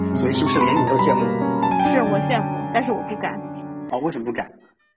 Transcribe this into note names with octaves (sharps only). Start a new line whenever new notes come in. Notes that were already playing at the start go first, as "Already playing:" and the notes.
Already playing: F#2 G#3
C3
C3
C#6
B3 C6
B5
A#5
B2 A5
A#5
G3 B5
A#5
A#3
C#4
F#3 A5
G#5
G5
D4 G#5
D3